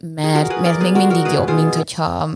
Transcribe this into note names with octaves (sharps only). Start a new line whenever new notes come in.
G#4
F3 F#4 A#4
G#4 B4
F3
A#4 D5
B3 G#4 B4
F#4 A#4
G#3
F#4 A#4
B2 G#4 B4
B2 F4 G#4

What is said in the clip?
mert, mert még mindig jobb, mint hogyha